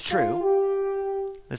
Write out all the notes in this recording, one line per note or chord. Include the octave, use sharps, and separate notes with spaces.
F4
G4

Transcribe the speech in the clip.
true that